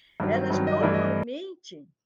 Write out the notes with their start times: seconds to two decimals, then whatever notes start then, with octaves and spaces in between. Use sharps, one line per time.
0.20 G2 D#3 F#3
0.50 G2 D#3 F#3
0.67 D#5
0.81 G2 E3 A3 D5
0.94 D#5